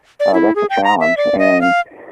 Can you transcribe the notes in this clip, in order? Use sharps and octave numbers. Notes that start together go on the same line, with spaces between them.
D5
E4
G#4
G5
A#5
E5
D5
D#5
F5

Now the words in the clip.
uh, that's a challenge. And